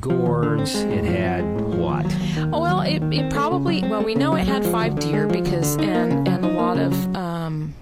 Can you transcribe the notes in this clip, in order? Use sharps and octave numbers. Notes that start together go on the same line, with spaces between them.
F3
D#2
D3
C4
G#3
A2
F3
C4
G#3
A2
F3
D#2
F#3
D#2
D#3
D#2
F#3
D#2
D#3
C4
A3
C#3
F#3
C4
A3
C#3
F#3
G#3
F3
D2
D3
G#3
F3
D2
D3
D#4
A#3
C#3
F#3
D#4
A#3
C#3
F#3